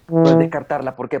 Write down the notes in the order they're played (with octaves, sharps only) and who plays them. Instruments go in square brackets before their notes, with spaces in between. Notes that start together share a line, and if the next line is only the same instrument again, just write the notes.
[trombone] E3